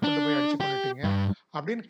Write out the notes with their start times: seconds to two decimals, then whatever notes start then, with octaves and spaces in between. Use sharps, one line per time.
0.04 D4
0.60 G4
1.04 G2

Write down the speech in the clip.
கொண்டு போய் அடிச்சு கொண்டுட்டீங்க? அப்படின்னு